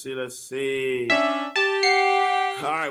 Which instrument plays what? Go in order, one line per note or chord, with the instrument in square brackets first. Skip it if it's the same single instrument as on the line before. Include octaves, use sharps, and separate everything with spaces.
[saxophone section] C#4 D4 [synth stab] E5
[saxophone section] G4 [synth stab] A5
[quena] F#5 [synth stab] C7 C#7